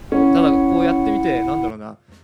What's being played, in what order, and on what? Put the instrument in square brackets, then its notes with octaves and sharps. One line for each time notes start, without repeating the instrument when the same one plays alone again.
[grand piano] C#4 [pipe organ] E4 F#5